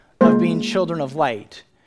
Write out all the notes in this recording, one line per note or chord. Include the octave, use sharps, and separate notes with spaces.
G#3 A#3 C5